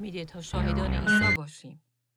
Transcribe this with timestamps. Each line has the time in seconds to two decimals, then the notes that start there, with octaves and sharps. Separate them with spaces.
0.53 C#2
0.84 C2
1.07 G#3 F#6
1.21 G2 C7